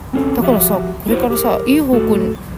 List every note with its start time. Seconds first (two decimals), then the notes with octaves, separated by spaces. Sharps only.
0.13 C4 C#4 F4 A4 C#5
0.41 F3 F#4 G4 E5
1.08 E4 F#4 A4 C5 C#5
1.30 G4 A#4
1.92 A2 F#4 A4